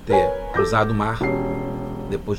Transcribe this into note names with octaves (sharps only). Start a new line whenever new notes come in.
A#4 B4 C#5 G#5
A4 D6 G6 A#6
E1 C#4 G4 C7